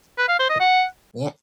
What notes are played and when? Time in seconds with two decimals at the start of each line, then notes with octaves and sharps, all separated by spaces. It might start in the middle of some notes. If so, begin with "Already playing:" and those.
0.18 B4
0.29 F5
0.39 C5
0.50 D#5
0.60 F#5